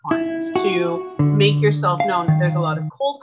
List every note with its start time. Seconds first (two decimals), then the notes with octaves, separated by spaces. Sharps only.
0.11 E4
0.56 F#4
1.19 D3
2.00 F5
2.28 D#3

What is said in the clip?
clients to make yourself known. There's a lot of cold